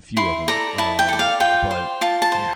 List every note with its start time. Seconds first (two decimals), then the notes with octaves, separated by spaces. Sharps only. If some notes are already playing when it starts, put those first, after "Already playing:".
0.17 E4 C6
0.48 A4 D5 A#5
0.78 E4 A5
0.99 G5
1.09 A4 D5
1.19 F5
1.40 F4 G5
1.71 C5
2.01 F4 A5
2.22 A5
2.32 C5